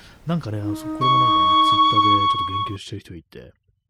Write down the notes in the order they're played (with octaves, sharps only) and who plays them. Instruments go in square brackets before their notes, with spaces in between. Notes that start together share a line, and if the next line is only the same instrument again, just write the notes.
[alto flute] D#4
[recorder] C#6